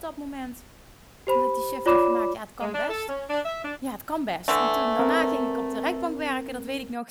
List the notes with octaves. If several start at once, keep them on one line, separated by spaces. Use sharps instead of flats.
G4 C5 B5
F4 C#5 D5 B5 D6 E7
G#3
D4
A4
C#4
D4
E5
D4
D3 E3 A3
C4 A#4